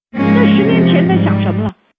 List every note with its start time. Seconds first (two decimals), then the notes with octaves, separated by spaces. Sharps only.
0.15 G#2 F3 G#3 A#3 C#4
0.62 C3 F3 G#3
1.08 G#2 G3